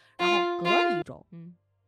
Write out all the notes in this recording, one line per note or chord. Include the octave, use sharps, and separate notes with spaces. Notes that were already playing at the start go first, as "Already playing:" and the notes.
F4
F4